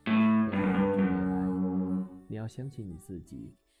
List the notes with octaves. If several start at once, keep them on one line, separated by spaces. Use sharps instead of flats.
A2
G2
F#2
G2
F#2